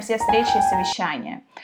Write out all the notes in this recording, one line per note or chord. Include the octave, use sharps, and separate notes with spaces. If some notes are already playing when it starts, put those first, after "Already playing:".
A#5
G#5
G5
G#5
A#5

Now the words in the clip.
все встречи и совещания.